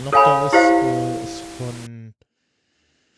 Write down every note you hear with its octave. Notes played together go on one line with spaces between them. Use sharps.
A4 C#5 F5 G#5 B5
E4 G4 C5 F5